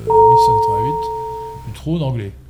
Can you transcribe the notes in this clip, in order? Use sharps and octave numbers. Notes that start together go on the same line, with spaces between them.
A4 A#5